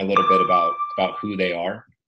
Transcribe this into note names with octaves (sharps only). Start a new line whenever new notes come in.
D6